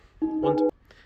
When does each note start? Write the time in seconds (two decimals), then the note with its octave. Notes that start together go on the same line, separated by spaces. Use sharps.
0.22 D#4
0.42 G#4 B4 G#5